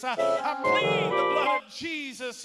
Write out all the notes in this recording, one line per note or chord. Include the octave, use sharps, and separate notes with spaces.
F2 C#3 E5
C4 C#4
G#2 F#3 C6
D#2 A#2 D3 E3 F#3
A#2 F3 G4 B5 D6
D4 G#5 C6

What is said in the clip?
I, I plead the blood of Jesus.